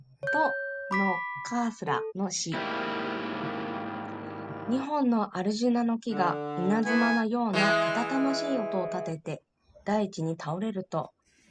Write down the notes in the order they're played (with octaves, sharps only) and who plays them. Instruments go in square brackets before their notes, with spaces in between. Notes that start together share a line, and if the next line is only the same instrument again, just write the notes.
[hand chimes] C#5 G6
B5 D6 B6
A4
[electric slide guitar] G#2 D#3 G3 A#3 C4 E4
[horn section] D3
[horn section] E3 A3 B3 [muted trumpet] G#5
[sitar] E3 G#3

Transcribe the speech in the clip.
とのカースラの死。日本のアルジュナの木が稲妻のようなけたたましい音を立てて大地に倒れると、